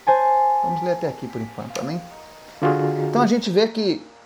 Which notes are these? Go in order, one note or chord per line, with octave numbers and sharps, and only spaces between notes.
C5 G#5 A5
D3 F4 F#4 G#4